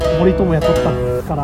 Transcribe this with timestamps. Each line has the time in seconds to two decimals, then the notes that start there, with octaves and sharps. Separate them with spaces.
0.01 E3 D#4
0.61 E3 D#4
0.76 B2